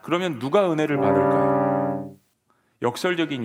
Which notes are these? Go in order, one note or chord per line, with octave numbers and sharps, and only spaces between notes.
G2 C#3 G3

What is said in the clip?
그러면 누가 은혜를 받을까요? 역설적인